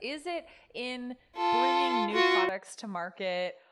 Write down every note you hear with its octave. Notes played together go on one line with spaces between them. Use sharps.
F4 A4
F4 F#4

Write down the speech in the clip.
Is it in bringing new products to market?